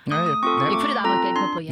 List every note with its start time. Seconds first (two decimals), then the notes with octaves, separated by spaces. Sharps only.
0.11 A3 D#6
0.26 D#6
0.43 C4 F4 A4 C#6
0.58 C#6
0.73 A3 D6
1.04 C4 F4 A4 A#5
1.36 D4 C6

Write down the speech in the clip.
Ja, ja. ja. Ikke fordi der er noget galt med Brian.